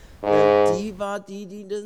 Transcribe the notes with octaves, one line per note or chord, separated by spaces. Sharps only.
G#2